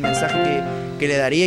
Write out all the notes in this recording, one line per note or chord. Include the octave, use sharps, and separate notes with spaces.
C3 F5
G5
F3 F5
C3